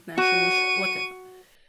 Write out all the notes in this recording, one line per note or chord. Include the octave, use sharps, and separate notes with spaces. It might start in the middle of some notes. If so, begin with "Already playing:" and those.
F#4 C#6 D#7